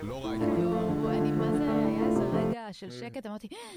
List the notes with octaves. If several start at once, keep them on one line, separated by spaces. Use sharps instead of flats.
A2
A3 D4 F4
F3
A3 F4
D3
A3 F4
D3
F3 A3
D3
A3 D4
A2
A3 D4 F4
C3
F3 A3 F4